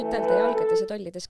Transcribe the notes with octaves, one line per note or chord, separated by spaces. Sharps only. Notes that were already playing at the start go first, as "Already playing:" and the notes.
Already playing: F#2 E3 A3
B4
A4